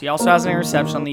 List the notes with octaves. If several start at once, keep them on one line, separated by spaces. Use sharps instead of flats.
A#3
D#3
D#3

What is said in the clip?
He also has an interception on the